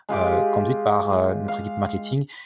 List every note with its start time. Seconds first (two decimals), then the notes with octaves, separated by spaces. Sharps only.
0.09 G#3 F4 G4 D6
1.48 F5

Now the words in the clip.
conduites par notre équipe marketing,